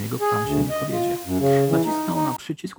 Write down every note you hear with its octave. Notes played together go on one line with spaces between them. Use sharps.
G#4
D2
D#5
F4
F#2
C#3
E3
D#4
D#4